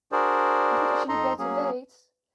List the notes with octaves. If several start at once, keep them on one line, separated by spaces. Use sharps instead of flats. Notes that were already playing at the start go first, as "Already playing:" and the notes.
D4 F#4 G#4 A#4 C5 D5
F2 D#4 A4 D#5 A#5 C6
F#3 A#3 C#4 G#4